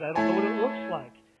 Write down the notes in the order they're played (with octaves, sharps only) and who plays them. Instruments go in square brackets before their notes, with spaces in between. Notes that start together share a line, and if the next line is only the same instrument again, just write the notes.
[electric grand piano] A3 E4 C#5 G#5 A5